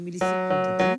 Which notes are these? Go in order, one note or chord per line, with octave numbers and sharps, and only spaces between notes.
F#3
F#3
F#3